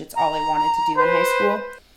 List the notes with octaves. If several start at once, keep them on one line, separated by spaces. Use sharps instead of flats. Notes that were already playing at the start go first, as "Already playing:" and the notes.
A#5
B4 C5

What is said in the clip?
It's all i wanted to do in high school.